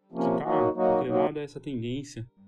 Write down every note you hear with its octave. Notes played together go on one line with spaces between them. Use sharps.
C3 F3 A#3 C#4
F#3 A#3 D#4 F#4
F#3 A#3 D#4 F#4
F#3 A#3 D#4 F#4